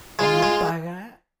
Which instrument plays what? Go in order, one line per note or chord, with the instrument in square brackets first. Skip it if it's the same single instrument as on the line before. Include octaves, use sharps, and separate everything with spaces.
[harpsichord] G#3 [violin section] F4
[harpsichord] G#3